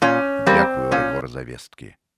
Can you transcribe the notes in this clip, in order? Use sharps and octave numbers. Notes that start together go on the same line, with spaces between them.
A#2 C#4
G3 A#3 C4
A#2 C#4